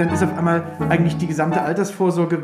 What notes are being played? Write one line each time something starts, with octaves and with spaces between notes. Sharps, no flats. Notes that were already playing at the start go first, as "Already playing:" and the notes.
G#5
F#2 D#3 G#3 D#4 F#5 A5
D#2 D#3 A3 C#4
E3 B3 D#4 F#5 A5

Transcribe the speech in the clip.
dann ist auf einmal eigentlich die gesamte Altersvorsorge